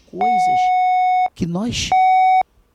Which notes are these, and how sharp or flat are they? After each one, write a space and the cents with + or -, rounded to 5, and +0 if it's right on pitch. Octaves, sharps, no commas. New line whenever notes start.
F#5 -10
F#5 +20